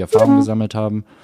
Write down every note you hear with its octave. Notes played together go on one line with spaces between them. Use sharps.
A4
C#5
C#4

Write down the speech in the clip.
Erfahrung gesammelt haben,